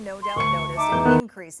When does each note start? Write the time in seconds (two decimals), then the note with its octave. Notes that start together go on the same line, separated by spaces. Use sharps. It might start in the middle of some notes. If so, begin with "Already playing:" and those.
0.23 C6
0.36 D2 C#6 C#7
0.77 D#4 E5 A5 D6
0.92 E2 G6
1.05 D#3 B3 F#6